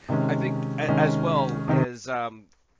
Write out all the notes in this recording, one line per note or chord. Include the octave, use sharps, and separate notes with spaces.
C3 D#3 G#3 C#4
C3 D#3 G#3 C#4
C3 D#3